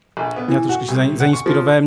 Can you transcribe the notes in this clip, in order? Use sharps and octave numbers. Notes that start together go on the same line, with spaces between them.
A#1
B3
E3
F#4
C2
F#5
C#6
F3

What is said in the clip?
ja troszkę się zainspirowałem,